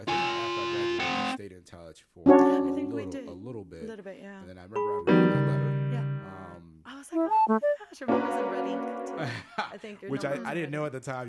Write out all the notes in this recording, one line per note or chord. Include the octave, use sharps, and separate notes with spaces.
F4 G#5
C4 F#5
C#4 D4 F#4 C#5
G#4 B5
D#3 F3 G3 B3 F#4
C#3
E4
A5
A3
D5
A#3 C#4 D4 F#4 B4 A#5